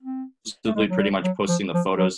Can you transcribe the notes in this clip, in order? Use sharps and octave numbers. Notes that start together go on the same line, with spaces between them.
C4
A3
G#3
F#3
G3
F#3
F3
F3
F#3